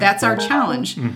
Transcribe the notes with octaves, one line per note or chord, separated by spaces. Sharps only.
A#2 E4 C#5 A6
G#3 A#4 G#5 G6
D#5 F5 G5 B5 D6 D#6
B3 C4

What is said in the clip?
That's our challenge.